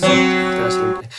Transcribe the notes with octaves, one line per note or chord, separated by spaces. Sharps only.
F#3 C4